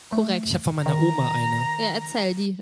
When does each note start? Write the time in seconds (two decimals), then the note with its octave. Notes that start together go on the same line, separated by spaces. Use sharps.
0.13 A3
0.86 D#3 A#5